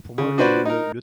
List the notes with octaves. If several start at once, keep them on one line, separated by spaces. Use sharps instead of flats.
C#3
D4 F#4 B4 C5 D5
D#4 A#4